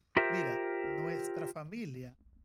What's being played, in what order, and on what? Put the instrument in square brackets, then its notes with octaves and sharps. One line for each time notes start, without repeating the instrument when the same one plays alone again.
[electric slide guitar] F4 G4 A#4 C5 E5